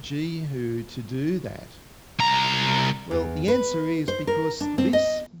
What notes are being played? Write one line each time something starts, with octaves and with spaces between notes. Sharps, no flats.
C2 A#5
E2
B4
C5
A#4
D4
C4
D#5